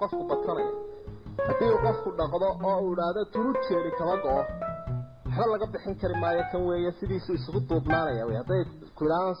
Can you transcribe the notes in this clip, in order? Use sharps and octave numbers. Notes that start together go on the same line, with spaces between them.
F4
G#4
A4
G#4
G#2
G#2
C#5
A2
C5
A#2 B4
A#4
C3
B2 A4
C#3
F3
F#3
B4
C5
C5
B4
F#3
G3 D5
F#3
D#5
F3
E5
E3
B2
B2
A2
G#2
G#2
G2 G#5
G5
G2 F#5
G#2
A2
A#2
A2
B2
B2
B2
A2
A#2 G5
B2
B2
C3
D#3
E3